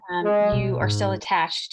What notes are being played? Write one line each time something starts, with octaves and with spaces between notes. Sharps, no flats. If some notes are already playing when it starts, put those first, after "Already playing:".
G#3
B2
G#2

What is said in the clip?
um, you are still attached